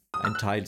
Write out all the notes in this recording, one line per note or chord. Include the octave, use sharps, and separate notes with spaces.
D#6
E6
F#6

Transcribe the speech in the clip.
ein Teil